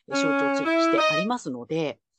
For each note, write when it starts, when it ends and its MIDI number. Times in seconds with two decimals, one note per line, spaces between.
0.12 0.60 61
0.65 0.96 64
0.98 1.20 75